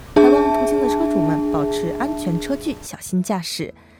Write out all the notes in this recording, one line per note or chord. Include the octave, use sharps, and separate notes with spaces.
D4 G#4 E5 A5